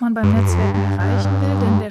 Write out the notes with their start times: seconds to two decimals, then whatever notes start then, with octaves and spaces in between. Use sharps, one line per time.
0.23 G2
0.36 G2
0.49 F2
0.62 G2
0.74 G2
0.99 G2
1.24 G2